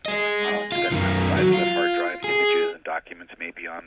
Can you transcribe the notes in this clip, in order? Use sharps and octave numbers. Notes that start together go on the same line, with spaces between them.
G#4 D#5
F4
F#2 D#3
F#3
F4
G#4